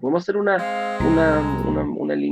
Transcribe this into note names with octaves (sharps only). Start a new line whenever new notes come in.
G#3 C4 F5
C2 A#5